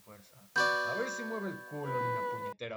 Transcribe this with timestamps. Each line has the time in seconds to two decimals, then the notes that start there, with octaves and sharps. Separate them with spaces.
0.56 B3 F#4 D5 G6
1.86 B4